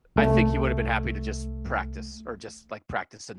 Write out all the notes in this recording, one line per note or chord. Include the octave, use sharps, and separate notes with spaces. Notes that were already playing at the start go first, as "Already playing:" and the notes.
C2 A3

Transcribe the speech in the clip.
I think he would have been happy to just practice or just like practice in